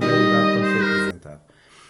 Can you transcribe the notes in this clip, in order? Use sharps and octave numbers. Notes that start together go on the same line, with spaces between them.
D#3 G3 D#5
C5
A#4